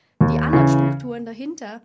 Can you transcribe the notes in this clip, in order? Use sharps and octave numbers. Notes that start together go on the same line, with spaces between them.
D#2
C#3 E3